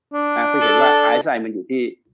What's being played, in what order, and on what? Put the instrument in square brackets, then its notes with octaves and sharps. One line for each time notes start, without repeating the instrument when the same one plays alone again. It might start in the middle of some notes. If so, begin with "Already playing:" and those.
[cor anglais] D4
[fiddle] A4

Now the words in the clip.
อ่าก็เห็นว่าไอซ์ไซมันอยู่ที่